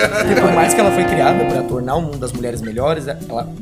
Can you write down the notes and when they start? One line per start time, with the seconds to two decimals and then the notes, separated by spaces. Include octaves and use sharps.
0.21 D#3 C4 D4 F4